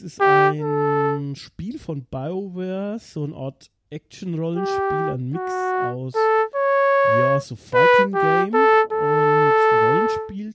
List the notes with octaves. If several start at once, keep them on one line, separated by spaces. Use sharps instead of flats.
G4
A4
G4
F#4
A4
C#5
B4
G4
A4
A4